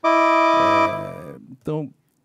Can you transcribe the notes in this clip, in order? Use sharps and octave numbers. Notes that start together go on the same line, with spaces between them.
E4 D#5 D6